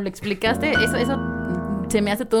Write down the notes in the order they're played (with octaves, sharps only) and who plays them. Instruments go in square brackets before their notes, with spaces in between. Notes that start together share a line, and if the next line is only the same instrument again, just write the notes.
[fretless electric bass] F#2 [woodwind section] A#2 A3
[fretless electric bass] E2 [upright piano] F#6